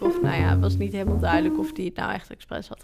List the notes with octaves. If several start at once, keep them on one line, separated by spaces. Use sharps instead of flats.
F4
C#3
F#2
E2
D#4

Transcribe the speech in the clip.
Of nou ja, het was niet helemaal duidelijk of die het nou echt expres had